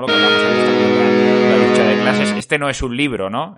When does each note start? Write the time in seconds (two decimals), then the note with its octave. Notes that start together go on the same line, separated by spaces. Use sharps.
0.08 G#3 D#4 A#4
0.45 B2